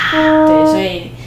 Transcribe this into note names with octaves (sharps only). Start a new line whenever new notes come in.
D#4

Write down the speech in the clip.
对，所以